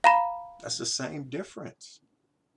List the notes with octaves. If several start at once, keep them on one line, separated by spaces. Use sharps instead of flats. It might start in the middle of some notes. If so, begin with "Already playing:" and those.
F5 A#5 B5